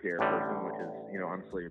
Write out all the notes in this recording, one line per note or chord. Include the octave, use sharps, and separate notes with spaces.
A1 A2 D3 G3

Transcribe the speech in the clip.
care person, which is you know honestly a